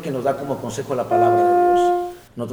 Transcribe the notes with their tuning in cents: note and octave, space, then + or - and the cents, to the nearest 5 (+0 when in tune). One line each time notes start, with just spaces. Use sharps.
F4 +20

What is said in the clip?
que nos da como consejo la palabra de Dios? Nos